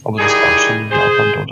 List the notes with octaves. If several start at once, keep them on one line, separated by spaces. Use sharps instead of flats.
D#3 G3 E4 G#4
G#4 C5